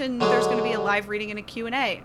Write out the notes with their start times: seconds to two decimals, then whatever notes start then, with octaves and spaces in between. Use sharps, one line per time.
0.20 D3 F#3 G#3 G#4